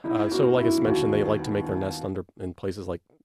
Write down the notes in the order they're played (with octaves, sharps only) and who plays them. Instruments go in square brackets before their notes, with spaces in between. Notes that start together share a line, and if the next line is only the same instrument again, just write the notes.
[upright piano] D#4 [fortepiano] E4
[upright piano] A#3 [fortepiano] F#4
[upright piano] A#3 [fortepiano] E4
[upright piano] D#2 [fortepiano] F#4
[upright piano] D#3
B3
D#3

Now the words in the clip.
Uh, so, like I mentioned, they like to make their nest under in places like